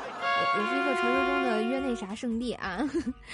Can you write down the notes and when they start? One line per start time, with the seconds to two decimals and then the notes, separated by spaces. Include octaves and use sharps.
0.19 C#5 F5
0.60 F4 F#4